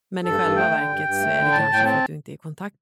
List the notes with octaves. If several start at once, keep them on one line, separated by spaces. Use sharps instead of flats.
G2 A4
G2
A3 G5
D3
G2
G2
A3
D3
A2 A5
A2 G5
C4 A5